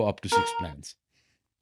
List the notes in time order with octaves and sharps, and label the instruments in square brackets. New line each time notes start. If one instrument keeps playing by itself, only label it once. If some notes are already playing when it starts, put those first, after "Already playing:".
[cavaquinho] A#4